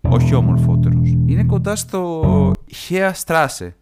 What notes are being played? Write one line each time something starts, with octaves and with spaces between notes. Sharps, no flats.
E1 B2
F#1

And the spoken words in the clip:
όχι ομορφότερους, είναι κοντά στο Χέα Στράσε.